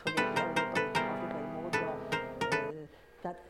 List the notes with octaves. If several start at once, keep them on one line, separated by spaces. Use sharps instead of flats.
C5
B2 G3 B3 E4 G#4 A4 B4
A#4 C5
A#4 C5
A4 B4
B2 G3 B3 E4 G#4 A#4 C5
E2 C3 E3 G#3 A4 B4
A#4 C5
A#4
C3 E3 G#3 A4 B4